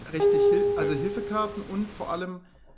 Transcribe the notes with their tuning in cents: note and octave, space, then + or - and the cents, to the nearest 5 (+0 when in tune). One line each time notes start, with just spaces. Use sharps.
G#4 -40